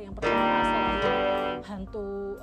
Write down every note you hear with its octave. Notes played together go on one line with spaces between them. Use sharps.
G2 D#3 G3 A#3 F4
D3 F#3 B3